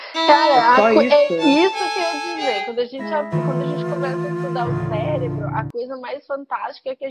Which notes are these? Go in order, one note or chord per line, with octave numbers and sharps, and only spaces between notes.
E4
C#5
A5
A4 G#5
G#4 G5
G#3 E4 E5 A#6
D#3 E3 A3 F4
D2 A2 C#3